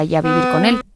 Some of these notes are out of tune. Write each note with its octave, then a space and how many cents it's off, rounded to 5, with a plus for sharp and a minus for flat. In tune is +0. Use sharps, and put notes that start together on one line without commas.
B3 +30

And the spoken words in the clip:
allá a vivir con él